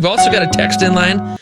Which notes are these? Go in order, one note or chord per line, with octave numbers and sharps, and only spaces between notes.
F#3 F#5
G#2
G#2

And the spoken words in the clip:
We've also got a text in line